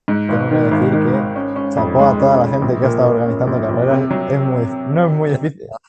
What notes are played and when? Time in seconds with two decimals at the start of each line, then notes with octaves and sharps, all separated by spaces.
0.08 G#2
0.29 G#1
0.51 D#3
0.71 G#1
0.92 D#3
1.13 G#1
1.35 C#4
1.56 C#4
1.77 F2
1.99 G#3
2.20 C#4
2.41 G#3
2.62 A#1
2.83 A#2
3.04 A#2
3.25 C#4
3.47 A#1
3.69 A#1
3.90 C3
4.11 F#3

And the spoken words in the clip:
tengo que decir que chapó a toda la gente que ha estado organizando carreras. Es muy, no es muy difícil.